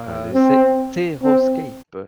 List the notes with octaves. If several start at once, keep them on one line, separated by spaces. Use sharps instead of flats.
C4
C4